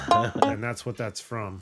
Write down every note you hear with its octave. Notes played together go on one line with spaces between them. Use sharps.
F4
C#4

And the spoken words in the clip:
And that's what that's from.